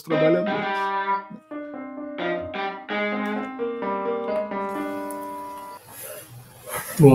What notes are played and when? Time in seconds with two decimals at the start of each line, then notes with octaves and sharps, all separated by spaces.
0.12 C4 D#4
0.47 G3
0.54 G#3
0.62 G3
1.51 D4
1.74 C4
1.97 D4
2.20 F3 D#4
2.55 G3
2.90 G#3 D#4
3.12 C4
3.36 C4
3.59 A#3
3.82 G3
4.05 A#3
4.28 G#3
4.51 G3
4.75 D4